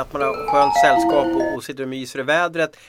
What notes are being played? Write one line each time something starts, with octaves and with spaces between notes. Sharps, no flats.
A4
A#4
G#5
A#5
F5
E4
C5
E4
D#5